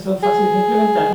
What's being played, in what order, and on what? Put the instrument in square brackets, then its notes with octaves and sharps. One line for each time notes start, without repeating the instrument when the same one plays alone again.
[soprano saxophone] G#4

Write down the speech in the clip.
son fáciles de implementar